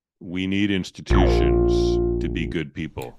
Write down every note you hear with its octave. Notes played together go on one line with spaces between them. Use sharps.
A#1 F4